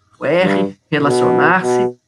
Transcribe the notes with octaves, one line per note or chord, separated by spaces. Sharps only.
G2
B2
B2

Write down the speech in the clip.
o R, relacionar-se,